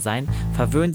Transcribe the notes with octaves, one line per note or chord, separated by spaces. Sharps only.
A1